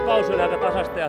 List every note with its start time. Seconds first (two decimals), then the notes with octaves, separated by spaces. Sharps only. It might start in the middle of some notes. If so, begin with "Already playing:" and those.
Already playing: G#4 B4
0.10 C#5
0.16 G#4 B4
0.33 B4
0.38 A4 C#5
0.61 B4 D5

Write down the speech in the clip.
kausi oli aika tasasta ja